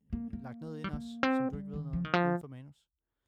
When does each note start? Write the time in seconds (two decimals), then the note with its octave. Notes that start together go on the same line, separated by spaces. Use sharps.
0.13 A#3
0.33 A#3
0.84 G3
0.93 A#3
1.23 C4
1.53 G3
1.74 D#3
1.93 F3
2.05 D#3
2.13 F3